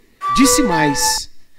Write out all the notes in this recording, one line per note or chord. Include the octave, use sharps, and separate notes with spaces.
D6
B4
A5